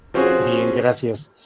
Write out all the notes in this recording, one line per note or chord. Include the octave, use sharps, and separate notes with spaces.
F3 C4 C#4 F#4 G#4